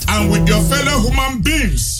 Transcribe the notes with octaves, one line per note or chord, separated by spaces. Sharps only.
C#2 C3 E3 F#3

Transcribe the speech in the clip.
And with your fellow human beings.